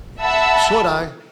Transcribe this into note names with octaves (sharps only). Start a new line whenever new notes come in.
E5 F#5 A5 B5 E6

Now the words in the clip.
chorar,